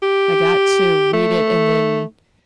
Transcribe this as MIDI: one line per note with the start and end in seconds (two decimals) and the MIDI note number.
0.02 1.09 67
1.13 2.03 57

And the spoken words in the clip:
I got to read it and then